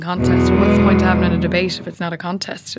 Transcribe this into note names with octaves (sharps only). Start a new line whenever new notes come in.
E2 B2 F#3
G#3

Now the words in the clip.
contest. Well, what's the point of having a debate if it's not a contest?